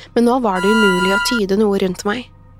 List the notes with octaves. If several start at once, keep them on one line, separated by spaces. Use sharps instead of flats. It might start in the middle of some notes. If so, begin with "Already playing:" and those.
B5 F6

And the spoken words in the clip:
men nå var det umulig å tyde noe rundt meg.